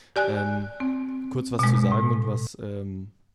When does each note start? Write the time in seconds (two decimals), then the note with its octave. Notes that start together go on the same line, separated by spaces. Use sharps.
0.16 G4 D5 G#5 F#6
0.80 C4
1.59 B2 G#3
1.92 A2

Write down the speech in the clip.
ähm, kurz was zu sagen und was ähm,